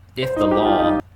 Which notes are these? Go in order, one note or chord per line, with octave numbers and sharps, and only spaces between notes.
C5
D#4
G4
F4
D#4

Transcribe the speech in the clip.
if the law